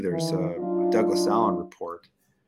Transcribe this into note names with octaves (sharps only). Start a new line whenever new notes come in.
D#3 E3
F#3 D4 D#4 F4